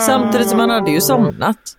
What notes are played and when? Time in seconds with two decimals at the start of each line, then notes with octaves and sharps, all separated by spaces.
0.07 A2
0.22 A2
0.36 G3
0.51 G4
0.65 G3
0.81 G3
0.95 D3
1.09 D3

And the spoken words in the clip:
Samtidigt som han hade ju somnat.